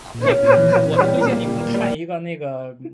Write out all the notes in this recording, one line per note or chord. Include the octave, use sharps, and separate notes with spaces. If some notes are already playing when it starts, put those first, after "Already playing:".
A#2
B2 C#4
A#2 C#4
B2 E3
B2 E3
C#4
G3
A#2
A#3
G3
D#3 A#3
G3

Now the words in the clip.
我我推荐你们看一个那个，